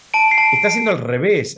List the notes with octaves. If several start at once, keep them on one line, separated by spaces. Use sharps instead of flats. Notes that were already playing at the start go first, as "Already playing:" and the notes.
A5 D7
C7
A5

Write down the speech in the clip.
está haciendo al revés.